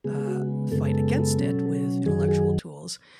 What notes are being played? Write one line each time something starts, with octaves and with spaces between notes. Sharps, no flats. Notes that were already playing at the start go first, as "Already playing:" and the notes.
C#3 G#3 B3 G#4
F#4
F#2 C#3 G#3 B3 A4
B2 F#3 C#4
F#2 D#3 F#3 G#4
G#4